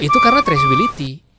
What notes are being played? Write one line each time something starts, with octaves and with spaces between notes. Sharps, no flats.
D6
C#6
D6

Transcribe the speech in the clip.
itu karena traceability